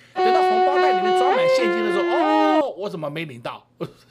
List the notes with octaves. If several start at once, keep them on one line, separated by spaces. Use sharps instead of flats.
F#4
F#4
F#4
C5
F4
D#4